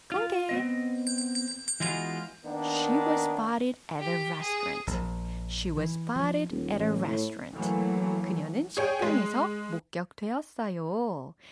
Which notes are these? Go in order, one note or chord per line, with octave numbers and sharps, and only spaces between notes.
F4
B3 C4 D#5
E3 G#3 B3 F4 F#4
D#3 A#3 B3 D4
G4
G#4
A#1
E3
F3
D#1
A1
A2
E3 F#3 A3 A#3
G#4 C#5 G5 G#5
G#3